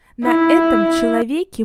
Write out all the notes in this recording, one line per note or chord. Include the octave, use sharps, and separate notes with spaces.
E4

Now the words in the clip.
На этом человеке